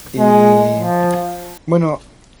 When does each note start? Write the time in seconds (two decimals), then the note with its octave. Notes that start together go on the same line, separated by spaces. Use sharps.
0.18 G#3
0.75 F3